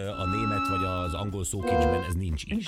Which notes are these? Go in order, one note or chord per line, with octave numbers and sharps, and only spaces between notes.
C#4 E6
A#3 B3 F4 C5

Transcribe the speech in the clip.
a német vagy az angol szókincsben ez nincs is.